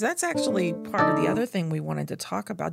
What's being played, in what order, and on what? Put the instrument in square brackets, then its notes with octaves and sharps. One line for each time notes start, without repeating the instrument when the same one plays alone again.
[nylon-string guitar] D4 [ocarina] C5
[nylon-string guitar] A3
[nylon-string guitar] D3 [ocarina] D#4 [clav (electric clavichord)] A4 D5 D#5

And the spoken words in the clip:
That's actually part of the other thing we wanted to talk about.